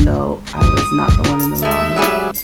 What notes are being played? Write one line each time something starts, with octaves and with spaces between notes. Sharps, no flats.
D#6
A#4
G#3 A3 E5
F#3 G3 G#4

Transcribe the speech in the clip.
though i was not the one in the wrong.